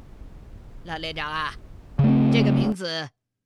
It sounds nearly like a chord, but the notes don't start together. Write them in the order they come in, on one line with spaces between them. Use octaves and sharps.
C#3 A3 C4